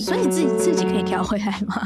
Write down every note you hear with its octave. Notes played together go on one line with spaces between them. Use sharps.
F#3
F#3
A3
F#3
F#3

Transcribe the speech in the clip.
所以你自己自己可以调回来吗？